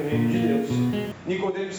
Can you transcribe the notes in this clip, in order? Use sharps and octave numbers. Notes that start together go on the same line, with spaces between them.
A#2
A#3
B2
G#3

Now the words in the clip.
o reino de Deus. Nicodemos